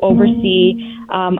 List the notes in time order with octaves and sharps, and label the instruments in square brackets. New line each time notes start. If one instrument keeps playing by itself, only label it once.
[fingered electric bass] A#3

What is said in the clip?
oversee um,